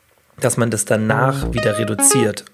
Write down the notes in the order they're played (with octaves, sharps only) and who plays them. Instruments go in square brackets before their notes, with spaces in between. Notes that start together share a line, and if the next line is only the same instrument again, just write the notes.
[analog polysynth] C#3
A#1
D#5
C#4
G#4